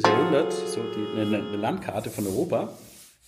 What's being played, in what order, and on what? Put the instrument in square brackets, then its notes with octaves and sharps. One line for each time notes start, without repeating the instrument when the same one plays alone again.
[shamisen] F3 [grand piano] F#3 F4 [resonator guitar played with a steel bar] C#4 A4 F#5 [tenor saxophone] G#4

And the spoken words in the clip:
Jahrhundert, so die, eine, eine Landkarte von Europa,